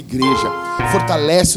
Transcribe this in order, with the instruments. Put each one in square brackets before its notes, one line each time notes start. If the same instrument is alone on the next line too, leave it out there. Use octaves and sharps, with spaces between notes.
[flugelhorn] F4 [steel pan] G#4 A4 G5 [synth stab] C6
[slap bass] A#2 [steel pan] F#5 A#5